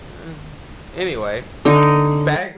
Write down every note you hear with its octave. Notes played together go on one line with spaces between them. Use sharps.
D3 D#4